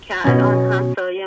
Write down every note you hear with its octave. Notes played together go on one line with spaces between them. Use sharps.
B2 C#4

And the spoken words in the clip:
که الان همسایه